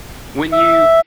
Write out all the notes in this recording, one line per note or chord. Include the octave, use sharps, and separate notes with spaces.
E5